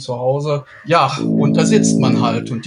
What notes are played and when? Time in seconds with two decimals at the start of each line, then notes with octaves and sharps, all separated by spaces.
1.18 A1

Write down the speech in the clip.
zu Hause. Ja, und da sitzt man halt und